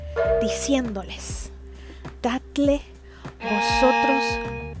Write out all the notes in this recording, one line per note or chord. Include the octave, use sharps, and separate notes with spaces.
A#4 D5 E5
A#3 G#5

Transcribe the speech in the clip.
diciéndoles, dadle vosotros